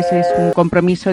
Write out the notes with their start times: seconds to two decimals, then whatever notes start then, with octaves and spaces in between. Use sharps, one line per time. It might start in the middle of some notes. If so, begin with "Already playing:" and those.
Already playing: C5 F5
0.30 G#4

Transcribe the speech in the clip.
ese es un compromiso